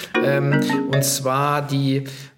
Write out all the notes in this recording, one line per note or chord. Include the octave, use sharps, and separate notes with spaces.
A#3 D#4 F4 F#4 A#4 C5
F4
G3 B3 D4 A#4
C#4 G#4
C#5 D5 E5